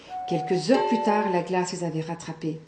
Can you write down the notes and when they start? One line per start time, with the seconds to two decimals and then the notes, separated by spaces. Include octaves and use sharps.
0.09 F#5
0.74 F#4 G#4 D5 A5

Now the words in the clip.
Quelques heures plus tard, la glace les avait rattrapés.